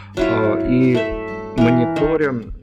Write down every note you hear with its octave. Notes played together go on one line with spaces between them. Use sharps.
F#3 E4 F4
A3 E5
E3 A#4
D#3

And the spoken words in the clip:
э, и мониторя